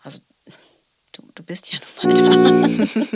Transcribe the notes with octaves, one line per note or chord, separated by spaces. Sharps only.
A#1 F#4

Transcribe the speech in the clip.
Also du, du bist ja nun mal